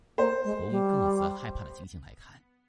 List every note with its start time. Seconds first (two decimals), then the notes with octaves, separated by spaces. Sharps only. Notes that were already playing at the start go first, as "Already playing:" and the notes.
0.18 A#3 C5
0.44 G#3
0.70 G3